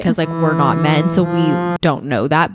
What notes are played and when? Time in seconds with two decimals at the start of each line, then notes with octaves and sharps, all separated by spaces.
0.22 E3
1.22 F3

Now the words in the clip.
because like we're not men, so we don't know that.